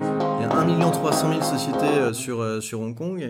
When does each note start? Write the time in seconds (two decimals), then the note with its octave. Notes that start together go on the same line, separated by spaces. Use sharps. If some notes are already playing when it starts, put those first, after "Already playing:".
Already playing: D#3 G#3 C4 D#4
0.20 F3
0.50 D#3 E3 G#3 C4 D#4
0.81 F3
1.11 D#3 E3 G#3 C4 D#4
1.42 F3
1.72 D#3 F3 G#3 C4 D#4
1.88 F#3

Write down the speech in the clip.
il y a 1 million 300 000 sociétés euh, sur euh, sur Hong Kong.